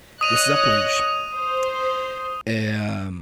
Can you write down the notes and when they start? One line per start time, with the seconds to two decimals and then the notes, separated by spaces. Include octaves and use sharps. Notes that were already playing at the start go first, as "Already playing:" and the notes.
0.21 C#5 D#5 D#6 F#6 D#7 F7
1.35 C5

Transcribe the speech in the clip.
desses apoios. É,